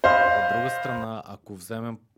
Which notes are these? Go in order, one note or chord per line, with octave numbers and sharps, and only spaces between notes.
C5 D5 D#5 F5 B5 C6